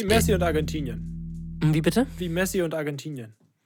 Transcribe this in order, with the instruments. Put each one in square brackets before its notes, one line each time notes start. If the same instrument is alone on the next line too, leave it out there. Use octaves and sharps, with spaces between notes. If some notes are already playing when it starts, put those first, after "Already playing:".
[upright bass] D#1 E3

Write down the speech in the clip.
Wie Messi und Argentinien. Wie bitte? Wie Messi und Argentinien.